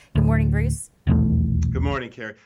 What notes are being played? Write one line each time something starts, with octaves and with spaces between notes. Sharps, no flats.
D2 A2
D#1 B1 E2 A3